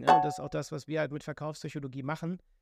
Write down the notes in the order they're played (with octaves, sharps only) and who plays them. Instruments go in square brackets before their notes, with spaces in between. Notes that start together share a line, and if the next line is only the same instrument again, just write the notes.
[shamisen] C#5 F#5 A5